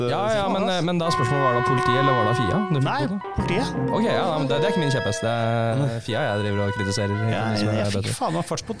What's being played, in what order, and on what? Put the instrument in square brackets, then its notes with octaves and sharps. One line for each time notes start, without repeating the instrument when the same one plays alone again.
[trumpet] F#4 [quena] C6
[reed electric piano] G4 B5
C2 D3 F3 A#5 D#6 G#6
C3 A#3 C4
A#5
A#3 E4 C5
[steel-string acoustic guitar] A#4 [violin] E5 G#6
[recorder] B4 [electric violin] B5
[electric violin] F5